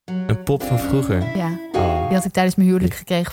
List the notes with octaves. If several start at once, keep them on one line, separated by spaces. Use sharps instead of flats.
F#3
C4 D4 F4 G#4 D5
C#4 D4
E4 E5
D#4 F#4 G#4 F5 G5 A5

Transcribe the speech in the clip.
Een pop van vroeger. Ja, Oh. die had ik tijdens mijn huwelijk gekregen.